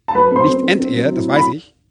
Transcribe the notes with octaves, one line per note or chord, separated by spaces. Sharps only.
A5
F#3 B4 B5
C4 C5 C6
C4
C4
C4
F#3
E4
F#3
B5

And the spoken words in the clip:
und nicht entehrt, das weiß ich.